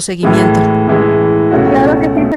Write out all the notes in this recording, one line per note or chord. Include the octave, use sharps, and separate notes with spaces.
A2 E3 G#3
A2 E3 G#3
C#2 B2 A3 C#4 F#4
B2 A3